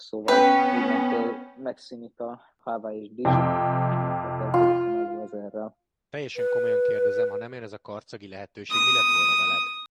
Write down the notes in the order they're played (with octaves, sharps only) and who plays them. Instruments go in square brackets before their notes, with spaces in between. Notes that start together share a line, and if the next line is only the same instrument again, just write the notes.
[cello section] B3 C#4 [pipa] B4 [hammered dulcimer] G5
[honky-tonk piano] F2 C3 G5
[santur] F4
[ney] B4
[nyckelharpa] D#6